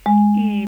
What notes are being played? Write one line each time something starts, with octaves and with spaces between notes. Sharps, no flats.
G#3